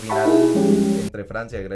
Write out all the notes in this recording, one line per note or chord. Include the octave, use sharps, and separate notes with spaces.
G4 E5 F#5 A5 B5 C#6
D#4 E4 G#4
F3 G3 G#3 C#4 G4